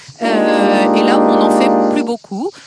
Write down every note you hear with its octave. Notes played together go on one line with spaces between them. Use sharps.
G#3 A#3 D4 D#4 F4 G4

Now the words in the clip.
euh, et là où on n'en fait plus beaucoup,